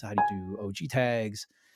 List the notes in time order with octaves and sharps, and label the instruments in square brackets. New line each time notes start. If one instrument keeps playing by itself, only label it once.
[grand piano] G#5